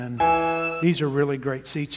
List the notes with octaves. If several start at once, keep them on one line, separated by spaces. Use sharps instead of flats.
E3 G#5 E6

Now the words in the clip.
And these are really great seats.